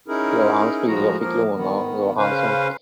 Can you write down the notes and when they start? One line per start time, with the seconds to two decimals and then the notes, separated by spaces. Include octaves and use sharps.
0.08 C#4 D#4 E4 G#4 A#4
0.88 A2 F3 G#3 F#4 A#5
1.21 F3 A#3 A#4
1.56 D#3 B3
2.18 C#3 C#4 B4 C5 F5